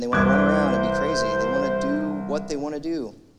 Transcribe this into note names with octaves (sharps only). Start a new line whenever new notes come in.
C2 E3 C5 D6 F#6 G#6